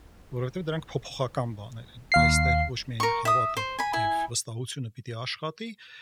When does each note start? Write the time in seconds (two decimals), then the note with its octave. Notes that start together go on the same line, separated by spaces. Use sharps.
2.12 D#2 F5 C7
3.00 A#4 C#6
3.25 E5 D#6
3.57 C5
3.79 G#5 B5
3.93 E4 G#5